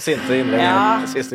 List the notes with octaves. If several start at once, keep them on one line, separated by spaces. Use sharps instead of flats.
G#2 C4